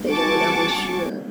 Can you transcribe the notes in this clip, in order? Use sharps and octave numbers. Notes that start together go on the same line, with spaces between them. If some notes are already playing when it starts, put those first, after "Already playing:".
F#4 G#4 F#5 A5 C#6 D6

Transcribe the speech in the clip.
D'ailleurs, on a reçu